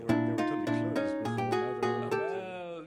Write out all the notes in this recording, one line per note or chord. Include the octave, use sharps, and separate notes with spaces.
A#2 D4 E4
D#4 F4
A#2 D4 E4
C#4 D#4
A#2 G#4
G4
F#4 G#4
A#2 F#4 G#4
G4 A4